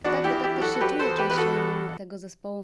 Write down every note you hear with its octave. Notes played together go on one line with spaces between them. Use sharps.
E2 D4 F#4
E4 G4
E2
E4 G4
F#3
F#4 A4
A4
F#3 G4 B4
A4 C5
E2
G4 B4
E2 B4
F#4 A4
E2